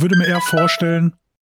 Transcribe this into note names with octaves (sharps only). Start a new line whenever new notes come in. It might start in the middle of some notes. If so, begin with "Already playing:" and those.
G6
G#6
B5
F#6
E5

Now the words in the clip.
würde mir eher vorstellen,